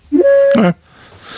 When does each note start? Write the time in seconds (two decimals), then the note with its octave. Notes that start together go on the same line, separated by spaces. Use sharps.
0.12 D4
0.17 F4
0.22 C#5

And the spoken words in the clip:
Okay.